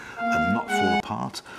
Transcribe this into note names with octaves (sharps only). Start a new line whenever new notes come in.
A#3 F5
G#3 F#5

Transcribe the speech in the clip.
and not fall apart.